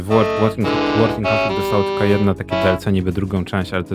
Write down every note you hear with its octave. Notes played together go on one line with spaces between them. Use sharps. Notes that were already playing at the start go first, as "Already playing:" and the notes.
A3 D#5
D3 E3 G#3
C#4 E5
G3
C#4 E4